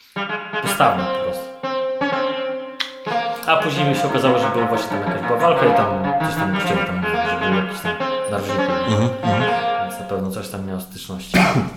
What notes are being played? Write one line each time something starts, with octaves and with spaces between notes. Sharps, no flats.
G3
G#3
G#3
G3
A#3
C4
C4
C#4
C4
G#3
A#3
G#3
F3
G2
G#2
A#2
C3
A#2
G#2
G2
F2
A#2
A#2
C3
C#3
C3
C#3
D#3
D#3
G3
F3
G3
G#3
A#3
G#3
G#3
G3
G#3
C4
C4
C#4
C4
F3
G3
G#3
A#3